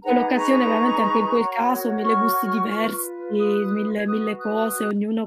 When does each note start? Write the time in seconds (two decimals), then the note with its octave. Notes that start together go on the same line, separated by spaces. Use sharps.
0.03 D#4 G#4 B4 F#5 A#5
0.36 A#5 C#6
1.37 F#4 A#4 C#5
2.04 C#6 F6
2.71 F4 B4
3.39 D#6 F#6
3.95 G#6
4.06 F#4 B4 D#6 F#6
4.39 D#6 F#6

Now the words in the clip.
quell'occasione, ovviamente anche in quel caso mille gusti diversi, mille, mille cose, ognuno